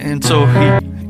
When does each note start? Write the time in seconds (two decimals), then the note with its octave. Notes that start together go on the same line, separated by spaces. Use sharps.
0.24 B2
0.55 G3